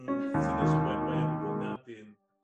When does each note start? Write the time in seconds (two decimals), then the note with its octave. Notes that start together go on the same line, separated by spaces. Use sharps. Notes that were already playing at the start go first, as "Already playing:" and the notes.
0.08 C#4
0.34 D#2
0.62 D#3
0.88 D#3
1.15 D#3
1.42 G#3